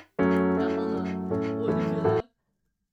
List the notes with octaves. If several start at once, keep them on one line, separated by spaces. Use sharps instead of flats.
F#2 F#3 A3 C#4
F#3 A3 C#4 E4
F#2 F#3 A3
A2 A3 C#4 A4
F#2 E3 A3 C#4 E4
A2 A3 F#4 A4